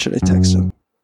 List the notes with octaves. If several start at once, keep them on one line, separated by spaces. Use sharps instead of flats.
F#2